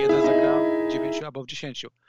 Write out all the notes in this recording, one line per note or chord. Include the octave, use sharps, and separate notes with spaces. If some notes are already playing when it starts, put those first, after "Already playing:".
Already playing: G#4
E4
D#4